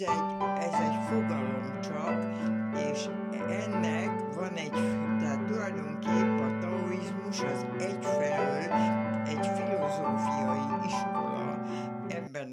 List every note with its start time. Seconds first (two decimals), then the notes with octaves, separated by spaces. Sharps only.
0.07 G3 A5 D6
0.40 G3 G5 B5
0.73 A2 E5 A5
1.07 A2
1.40 G3
1.73 G3
2.06 A2 B4 E5
2.40 A2
2.73 G3 A4 D5
3.06 G3
3.40 A2 B4
3.72 A2 A4
4.06 G3 A4
4.39 G3
4.72 A2 B4
5.05 A2
5.39 G3
5.72 G3
6.05 A2 A4
6.12 B4
6.20 A4
6.38 A2
6.71 G3
7.05 G3
7.38 B2 B4
7.72 B2
8.04 G3 A4 D5
8.32 G5
8.37 G3 B4 E5
8.71 A2 E5 A5
9.04 A2
9.37 G3 D5 G5
9.59 D5 G5
9.70 G3
9.82 G5 B5
10.03 A2 A5 D6
10.20 A5
10.26 G5 B5
10.37 A2
10.48 A5 D6
10.70 G3 A5 D6
10.92 G5 B5
11.04 G3
11.15 A5 D6
11.37 B2
11.69 B2
12.03 G3